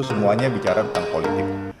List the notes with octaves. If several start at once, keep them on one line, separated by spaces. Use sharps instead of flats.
C3
A#2 G#3
G3
G#3
G#3
G2 A#3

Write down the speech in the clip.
semuanya bicara tentang politik.